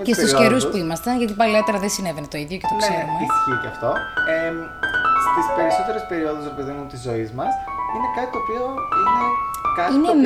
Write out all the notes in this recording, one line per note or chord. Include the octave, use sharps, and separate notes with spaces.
G6
F#6
E6
D6
C#6
B5
A5
A5
E6
F#6
G6
F#6
G6
F#6
E6
C#6
B5
A5
C#5
E5
F#5
G5
C#6
B5
A5
B5
C#6
D6
E6
B5
C#6
D6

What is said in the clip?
Και τις στους καιρούς περιόδους. που ήμασταν, γιατί παλιότερα δεν συνέβαινε το ίδιο και το Ναι, ξέρουμε. ναι, ισχύει και αυτό. Ε, στις περισσότερες περιόδους, ρε παιδί μου, της ζωής μας, είναι κάτι το οποίο είναι κάτι Είναι το οποίο